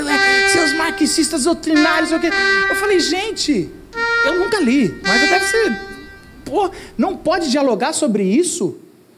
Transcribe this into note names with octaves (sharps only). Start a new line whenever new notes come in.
G4
F4
G4
A#4
G4